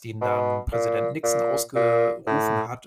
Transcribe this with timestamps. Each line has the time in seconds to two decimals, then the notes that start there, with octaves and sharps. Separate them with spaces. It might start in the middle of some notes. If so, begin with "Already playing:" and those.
0.21 B2
0.73 A#2
1.23 A#2
1.76 A#2
2.27 A2